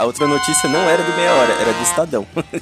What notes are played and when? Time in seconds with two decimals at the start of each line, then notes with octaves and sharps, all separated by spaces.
0.19 F#5 C6
0.73 A#3 D#4 F4
1.26 D4 E5
1.62 F3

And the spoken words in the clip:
A outra notícia não era do meia hora, era do Estadão.